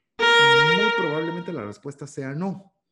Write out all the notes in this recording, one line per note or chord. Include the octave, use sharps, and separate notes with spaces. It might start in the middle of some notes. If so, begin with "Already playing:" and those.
A#4